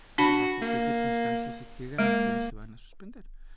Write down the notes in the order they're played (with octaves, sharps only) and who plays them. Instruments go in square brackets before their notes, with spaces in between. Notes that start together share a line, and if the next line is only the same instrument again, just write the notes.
[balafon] D4 A5 B5 [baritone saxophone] F#4
[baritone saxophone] A#3
[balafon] G#3 [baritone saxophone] A#3